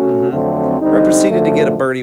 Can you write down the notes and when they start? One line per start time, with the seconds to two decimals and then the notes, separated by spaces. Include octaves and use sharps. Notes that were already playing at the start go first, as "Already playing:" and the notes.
Already playing: A3 C#4 F#4
0.32 F2 D3 F#3 A3 C4
0.80 D3 G3 C4 D#4
1.28 F#2 D3 F3 A3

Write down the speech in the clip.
Mm-hmm. Where I proceeded to get a birdie